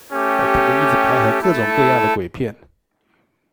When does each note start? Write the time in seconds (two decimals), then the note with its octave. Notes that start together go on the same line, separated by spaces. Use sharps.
0.11 A3 C#4 G4
1.41 A3 E4 A4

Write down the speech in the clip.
呃，他们一直拍和各种各样的鬼片。